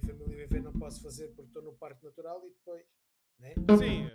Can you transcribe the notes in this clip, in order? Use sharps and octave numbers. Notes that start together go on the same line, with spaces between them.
A#3
A#3
C4
A#3
F3
G#3
F3
C3
D#3